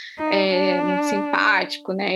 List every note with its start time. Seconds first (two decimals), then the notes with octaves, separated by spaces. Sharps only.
0.18 D#4
0.49 D4